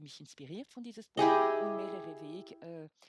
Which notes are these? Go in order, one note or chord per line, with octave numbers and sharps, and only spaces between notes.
E4 G4 G#4 D#5